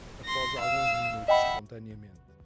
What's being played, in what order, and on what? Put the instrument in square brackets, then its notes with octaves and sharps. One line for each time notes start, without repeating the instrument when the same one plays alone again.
[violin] C6 A#6
F5 E6
[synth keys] D#5 G5 B5 [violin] E5 F#5